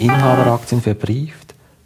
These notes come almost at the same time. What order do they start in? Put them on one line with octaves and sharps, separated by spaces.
G4 D3 C#4 F#3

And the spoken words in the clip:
Inhaberaktien verbrieft,